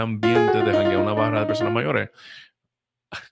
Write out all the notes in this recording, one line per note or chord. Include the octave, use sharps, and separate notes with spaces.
F4
G#4
F#4
F4
D#4
F4
D#4
D4
D#4
D#4
F4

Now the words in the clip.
ambiente de janguear una barra de personas mayores